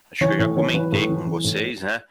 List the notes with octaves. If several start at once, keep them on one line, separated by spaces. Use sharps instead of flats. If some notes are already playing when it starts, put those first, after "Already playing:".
E3 C#5
A2
E3 C#5
E3 B4
A2
E3
E3
A2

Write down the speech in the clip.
Acho que eu já comentei com vocês, né?